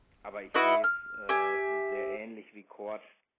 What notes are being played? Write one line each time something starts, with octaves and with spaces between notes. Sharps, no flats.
E4 F#4 B4 D#5
F6
G4 E5 G#5